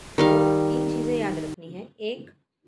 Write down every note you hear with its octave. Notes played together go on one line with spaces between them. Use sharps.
D#3 G3 F5